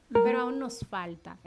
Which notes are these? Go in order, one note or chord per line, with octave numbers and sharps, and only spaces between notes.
A#4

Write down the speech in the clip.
Pero aún nos falta.